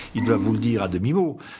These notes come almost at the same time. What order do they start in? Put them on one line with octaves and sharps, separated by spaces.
B3 C4 D4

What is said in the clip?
il doit vous le dire à demi-mot